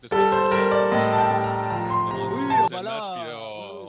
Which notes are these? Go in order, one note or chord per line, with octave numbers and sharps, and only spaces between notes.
G3 A4
C5
G3 A#4
D5
A2 D#5
A5
G5
A2
A#5
F3 A#5
C6
C3 A#5
A#5
C3 A5